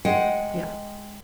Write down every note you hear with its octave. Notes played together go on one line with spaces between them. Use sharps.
G#3 F#5 G5